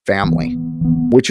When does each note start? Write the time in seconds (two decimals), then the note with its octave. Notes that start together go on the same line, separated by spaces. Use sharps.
0.23 E3 B3
0.81 E3 B3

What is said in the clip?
family, which